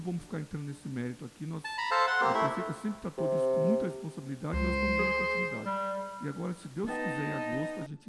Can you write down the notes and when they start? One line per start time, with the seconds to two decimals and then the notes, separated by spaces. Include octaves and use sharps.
1.65 A5
1.78 A#5 B5
1.91 A4 C5 F5 A5
2.07 F#5 C6
2.21 A#3 C4 G4
2.34 A3 E4 E5
3.18 C3
4.53 C#2 C5
4.99 G#4
5.66 G3
6.88 B3 D#4 B4 D#5 G5 A5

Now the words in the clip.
vamos ficar entrando nesse mérito aqui. Nós, a prefeita sempre tratou disso com muita responsabilidade e nós estamos dando continuidade. E agora, se Deus quiser, em agosto, a gente